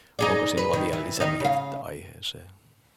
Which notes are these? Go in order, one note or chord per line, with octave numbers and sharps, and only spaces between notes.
D#4 G#4 D5
B4
D#3
E3
D#3 D#4
C#3 F5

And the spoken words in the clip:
Onko sinulla vielä lisämietettä aiheeseen?